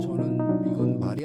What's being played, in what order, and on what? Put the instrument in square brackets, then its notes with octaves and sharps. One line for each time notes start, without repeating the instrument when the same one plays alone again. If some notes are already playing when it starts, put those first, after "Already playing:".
Already playing: [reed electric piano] B2 F#3 E4 F4
B2 D#4
D#4
F#3 D4
B2